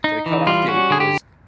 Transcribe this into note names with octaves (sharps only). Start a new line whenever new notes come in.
D#4
E3
G3 F4
C#4 F#4
D3 G#4
G4